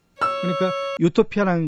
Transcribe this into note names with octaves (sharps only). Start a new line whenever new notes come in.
C#5 E6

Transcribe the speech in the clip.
그러니까 유토피아라는